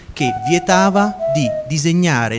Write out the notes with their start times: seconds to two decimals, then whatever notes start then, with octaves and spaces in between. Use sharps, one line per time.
0.20 F#5
0.45 F#5
0.69 E5
0.94 F#5
1.19 E5
1.42 D#5